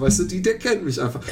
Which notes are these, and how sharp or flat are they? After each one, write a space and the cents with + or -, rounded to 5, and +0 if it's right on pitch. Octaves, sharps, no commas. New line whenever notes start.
D4 -15